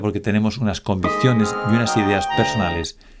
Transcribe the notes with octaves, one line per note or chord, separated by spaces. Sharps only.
G#3 D#5 B6
B3 C4 G#4 F6
F#3 B3 D#4 G5
D2 A#5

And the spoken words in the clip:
porque tenemos unas convicciones y unas ideas personales